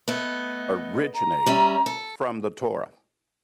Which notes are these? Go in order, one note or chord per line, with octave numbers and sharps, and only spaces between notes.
A3 B3 D#5
A#5
G3 C#4 E5
A4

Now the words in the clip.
originate from the Torah.